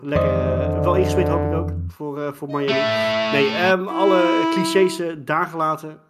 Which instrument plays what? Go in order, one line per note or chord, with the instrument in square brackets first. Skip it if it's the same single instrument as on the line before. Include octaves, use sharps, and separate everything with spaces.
[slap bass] F2 D#3 E3 [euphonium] G#2 [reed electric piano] C5 D5 D#5
[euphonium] D3
[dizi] D#5
[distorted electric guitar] A2 A3 [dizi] E5
[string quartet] E4